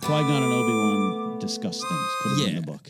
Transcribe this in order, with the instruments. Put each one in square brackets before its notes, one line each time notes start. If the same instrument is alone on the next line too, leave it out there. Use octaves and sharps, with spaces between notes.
[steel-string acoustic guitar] A3 B3 B4 [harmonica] D6
[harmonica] C5 D#6